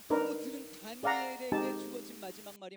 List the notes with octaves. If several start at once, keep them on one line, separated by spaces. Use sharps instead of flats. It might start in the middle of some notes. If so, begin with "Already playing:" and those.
D4 D#4 A#4 B4
G#4 D5 F5 F#5 A#5
G#3 C4 D#4 G4 A5